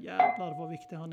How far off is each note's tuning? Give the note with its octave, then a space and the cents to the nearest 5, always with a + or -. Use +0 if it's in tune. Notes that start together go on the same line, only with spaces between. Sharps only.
F#5 -30